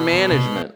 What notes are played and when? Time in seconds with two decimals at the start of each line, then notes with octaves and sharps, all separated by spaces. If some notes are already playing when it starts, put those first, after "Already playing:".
Already playing: B2
0.13 E3 B3
0.31 C3